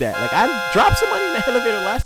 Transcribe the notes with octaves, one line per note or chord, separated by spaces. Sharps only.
C5 F5 G#5 C6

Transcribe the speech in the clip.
that. Like, I dropped some money in the elevator last